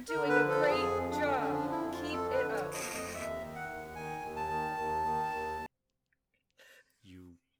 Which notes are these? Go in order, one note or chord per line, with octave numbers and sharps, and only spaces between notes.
A#4
D3
B4
F3
A4
F2 G#4
F2
D4
D3
C#4
F3 D4
E4
F2
F4
F2
A4
D3 B4
C#5
F3
D#5
F2
D#5
D#2 E5
D#3
F#5
D#2
D#3 G#5
D#2
A5
D#3
D#2
D#3
D#2